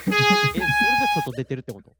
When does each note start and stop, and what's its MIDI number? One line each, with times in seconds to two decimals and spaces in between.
0.11 0.49 68
0.61 1.22 80